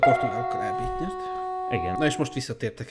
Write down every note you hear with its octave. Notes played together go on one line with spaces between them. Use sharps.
F#4 F5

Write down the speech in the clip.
portugálokkal elbít nyert. Igen. Na és most visszatértek